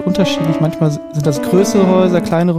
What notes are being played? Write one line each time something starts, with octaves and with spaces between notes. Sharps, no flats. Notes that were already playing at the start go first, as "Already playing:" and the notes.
Already playing: D4
D4
C#4
D4
D#4
E4
D4
B3
A#3
A3
G#3